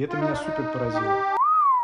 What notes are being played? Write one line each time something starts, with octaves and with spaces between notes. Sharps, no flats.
F4
D#4
D4
D#4
G4